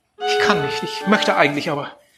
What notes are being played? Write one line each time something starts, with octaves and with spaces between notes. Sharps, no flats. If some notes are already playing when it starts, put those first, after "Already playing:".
G#4 F#5
A4
D4 G5